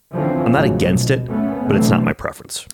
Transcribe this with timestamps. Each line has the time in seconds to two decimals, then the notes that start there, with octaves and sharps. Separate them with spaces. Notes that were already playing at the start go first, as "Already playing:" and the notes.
0.12 D3 E3 F3 C4 C#4
0.54 G#1 D2 A2 C#3 F3 F#3
0.90 B2
1.27 A3 B3 C#4
1.67 B2 D3 E3 F#3 A3 C4